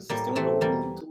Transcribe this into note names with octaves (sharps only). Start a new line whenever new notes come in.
A2 G3 A#3
E3 A3 C4
E2 G3 A#3